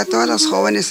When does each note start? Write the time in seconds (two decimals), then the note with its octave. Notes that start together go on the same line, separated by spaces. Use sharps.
0.07 F#4
0.13 F4
0.26 D#4
0.39 D#4
0.53 C#5